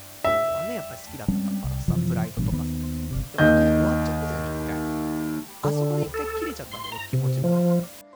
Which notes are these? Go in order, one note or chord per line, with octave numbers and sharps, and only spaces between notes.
E5
G3 G#3 C4 C#4
C2
F#2 C3 E3 F3
A1 G2 B2
D#2 D#3 B3
G1 C3
D#2 D#5 G6
D3
A4
C6
A#5
C3
F3